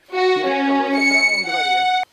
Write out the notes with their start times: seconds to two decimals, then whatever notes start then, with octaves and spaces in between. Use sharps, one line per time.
0.14 F#4
0.46 C#4
0.95 C#7
1.48 F#5